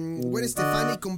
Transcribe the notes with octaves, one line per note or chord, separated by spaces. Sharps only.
B2
D3 F#4 D5 D#5